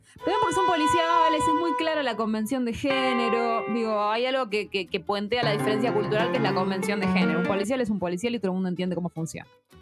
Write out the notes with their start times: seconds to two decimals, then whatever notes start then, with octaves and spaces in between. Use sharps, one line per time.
0.23 B4 B5
2.90 G4 C5
5.43 D3
5.59 C3
5.87 F3
6.04 D2
6.20 F3
6.35 C#3
6.46 G3
6.83 A4
7.02 F#3
7.21 A#3
7.45 D4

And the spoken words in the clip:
Pero porque son policiales, es muy clara la convención de género. Digo, hay algo que, que, que puentea la diferencia cultural que es la convención de género. Un policial es un policial y todo el mundo entiende cómo funciona.